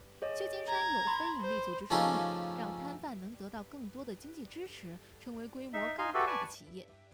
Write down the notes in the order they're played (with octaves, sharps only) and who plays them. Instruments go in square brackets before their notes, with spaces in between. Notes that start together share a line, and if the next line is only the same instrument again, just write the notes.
[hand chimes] G#4 C#5 D#5
[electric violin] A#5 G#6
[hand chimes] B5 C6
[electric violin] C5
[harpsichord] C#3 F3 A3 C#4 D#4 G4
[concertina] D#4 E5
D#4 F5 G#5 C6
F#4 G4 A4 B4 E5
B4 D5 G#5 A5 C#6